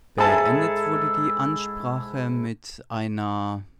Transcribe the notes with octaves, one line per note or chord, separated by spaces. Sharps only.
G#2 E4 G#4 A4 A5